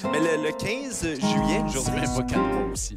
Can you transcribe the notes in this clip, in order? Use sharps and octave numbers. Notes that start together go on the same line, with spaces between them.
A3 A#3 C4 C5
D#3 F3 G#3
B2
F3 C4 C#4 D#4 F4 G4